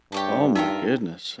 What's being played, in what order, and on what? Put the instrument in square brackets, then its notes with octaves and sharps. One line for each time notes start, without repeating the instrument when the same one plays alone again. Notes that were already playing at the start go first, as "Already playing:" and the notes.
[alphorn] G2 [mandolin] G4 C#5 A5
[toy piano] D#4 G5 [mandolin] F4 A#4 E5